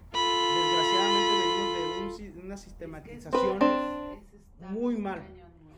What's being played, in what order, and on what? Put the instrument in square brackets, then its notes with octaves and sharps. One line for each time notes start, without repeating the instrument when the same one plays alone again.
[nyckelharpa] F4 A4 [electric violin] B5
[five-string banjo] C4 B4
C4 D4